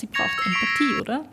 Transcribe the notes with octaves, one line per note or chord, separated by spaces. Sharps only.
C#6 G#6 A#6 C#7 F7
E6 C7
C#6 B6 D7 F7
A#6 C7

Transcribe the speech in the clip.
Sie braucht Empathie, oder?